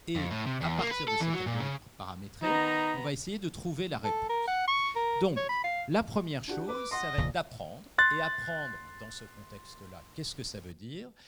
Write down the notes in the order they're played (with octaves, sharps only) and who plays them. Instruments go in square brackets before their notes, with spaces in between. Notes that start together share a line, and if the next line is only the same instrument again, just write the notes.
[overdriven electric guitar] F2
A2
C3
E2
A#3
B4
A4
E3
F#3
A#2
C#3
[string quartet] D#3 B3 A#5 [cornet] D#4
[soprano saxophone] A4
A#4
F#5
C#6
A#4
C#5
B5
F5
[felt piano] D4 F#4 G4
[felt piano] B4 [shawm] D6
[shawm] D#5 [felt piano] F#5 C6
[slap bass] F1 D#2 C#3 [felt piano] A#2
[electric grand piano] C6 F#6 A6